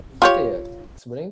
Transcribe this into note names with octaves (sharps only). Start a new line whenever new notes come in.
F4 G4 C#5